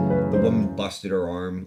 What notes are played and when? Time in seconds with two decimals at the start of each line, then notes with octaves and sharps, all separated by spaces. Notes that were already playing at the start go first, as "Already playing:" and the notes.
Already playing: F#2 C#3 E3 A3 C#4
0.10 B4
0.34 C5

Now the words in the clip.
The woman busted her arm.